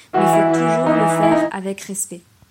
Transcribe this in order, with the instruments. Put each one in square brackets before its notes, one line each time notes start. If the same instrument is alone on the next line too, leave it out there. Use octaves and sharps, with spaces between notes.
[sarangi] E3 [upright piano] F#4
[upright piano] E4
[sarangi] E3
[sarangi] E3 [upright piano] D#4
[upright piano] E4
D#4